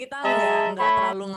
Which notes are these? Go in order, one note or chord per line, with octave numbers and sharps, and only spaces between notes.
G#3 G#4 E5 A5 A#5
A3 C#5 B5